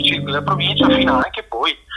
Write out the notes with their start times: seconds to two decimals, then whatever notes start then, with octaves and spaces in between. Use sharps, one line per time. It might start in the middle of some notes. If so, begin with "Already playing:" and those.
Already playing: G1 C#3 D4
0.13 G1
0.47 G1
0.80 C#2 C4 D4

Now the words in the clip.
circoli della provincia, fino anche poi